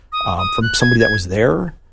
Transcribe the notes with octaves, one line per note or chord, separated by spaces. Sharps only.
D#6
D#6
F#6
G#6
G#6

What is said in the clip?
um, from somebody that was there,